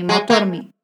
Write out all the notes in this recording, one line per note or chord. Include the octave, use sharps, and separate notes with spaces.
G#3
A#3